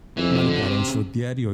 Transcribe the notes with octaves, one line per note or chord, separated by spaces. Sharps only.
F2 E3
C3
D3
C3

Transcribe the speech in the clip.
marcaron su diario